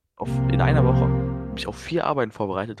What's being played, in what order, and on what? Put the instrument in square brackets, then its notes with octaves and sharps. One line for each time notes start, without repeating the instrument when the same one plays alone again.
[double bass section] C2 C3 F3 A#3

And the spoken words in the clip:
auf, in einer Woche mich auf vier Arbeiten vorbereitet.